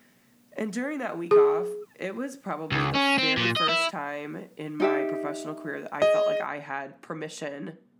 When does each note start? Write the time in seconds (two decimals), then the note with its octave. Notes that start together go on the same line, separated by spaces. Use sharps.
1.31 G#4
2.72 C#2
2.95 C#4
3.18 C4
3.37 A#2
3.56 D#5
3.68 E4
4.80 D#4 G4 E5
6.02 G#4 D#5